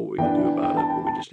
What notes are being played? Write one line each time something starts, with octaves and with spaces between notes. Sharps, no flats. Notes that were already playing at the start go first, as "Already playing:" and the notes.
E3 B3 D4 G5
G5
A5
G5
A5